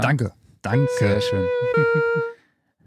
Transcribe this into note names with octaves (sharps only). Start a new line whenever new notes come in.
B4
A#4